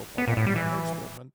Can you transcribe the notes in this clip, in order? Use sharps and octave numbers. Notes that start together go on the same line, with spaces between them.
B3
A#2
A2
G3
E3